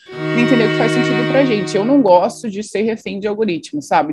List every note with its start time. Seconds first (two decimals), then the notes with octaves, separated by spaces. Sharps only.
0.11 D#3 F#4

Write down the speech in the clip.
e entender o que faz sentido para gente. Eu não gosto de ser refém de algoritmo, sabe?